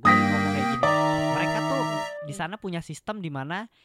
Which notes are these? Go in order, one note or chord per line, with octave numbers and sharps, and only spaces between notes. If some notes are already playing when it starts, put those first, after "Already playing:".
G2 A#3 G5 D#6 A#6 B6
D#3 D5 E5 A#5